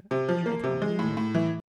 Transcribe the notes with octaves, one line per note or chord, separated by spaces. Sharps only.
C3
F3
A#3
C3
G#3
A2
A2
E3